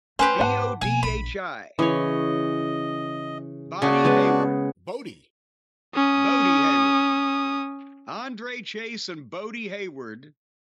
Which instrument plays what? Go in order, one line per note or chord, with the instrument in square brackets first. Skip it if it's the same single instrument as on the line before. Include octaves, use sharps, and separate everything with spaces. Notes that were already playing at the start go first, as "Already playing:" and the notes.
[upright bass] A3 [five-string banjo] C#4 [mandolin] G4 B4 C5
[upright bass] G#2 [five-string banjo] D4 F#5 A5
[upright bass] B2 F3 [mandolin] G#5
[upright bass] A#1 C#3 [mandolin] B5
[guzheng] C#3 [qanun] E3 C#5 [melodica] D#5
[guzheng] C#3 [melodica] F#4 D5 A5
[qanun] G#3 B3 B4
[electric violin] C#4 D#6